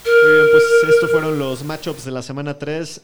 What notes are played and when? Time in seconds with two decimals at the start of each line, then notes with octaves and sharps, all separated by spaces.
0.05 A#4